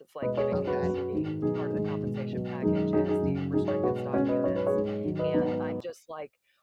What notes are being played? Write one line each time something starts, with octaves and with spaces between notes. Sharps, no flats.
B2 G#3 B4 D#5
G#4 C#5
F#2 F#3 G#4 C#5
F#4 B4
F#2 F#3
G#2 D#3 G#3
B2 F#3 D#4 G#4
G#2 D#3 G#3
B2 G#3
B2 F#3
F#2 D#3 G#3 D#4 G#4
F#2 F#3 D#4 G#4
D#4 G#4
F#2 C#3 F#3
G#2 F#3 D#4 G#4
G#4 C#5
B2 G#3 F#4 B4
B2 G#3 C#4 F#4
B4 D#5
G#2 F#3 C#5
B4
G#4 C#5
G#2 G#3
G#2 D#3 F#3
B4 D#5
G#2 F#3 B3 D#4